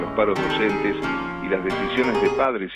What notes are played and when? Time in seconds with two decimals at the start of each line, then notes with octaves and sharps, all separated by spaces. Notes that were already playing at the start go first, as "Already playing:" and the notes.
Already playing: A2 E3 G#3 C#4
0.35 D#3 G3 C4 A4
0.43 A#4
0.50 A4
0.69 G#4
1.02 F3 A#3 C#4
1.70 B2 G3 A#3
1.97 B4
2.03 A#4
2.15 G#4
2.25 G#4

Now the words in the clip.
los paros docentes y las decisiones de padres